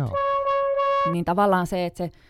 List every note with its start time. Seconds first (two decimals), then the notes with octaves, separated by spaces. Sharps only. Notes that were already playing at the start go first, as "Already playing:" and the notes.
0.13 C#5
0.45 C#5
0.75 C#5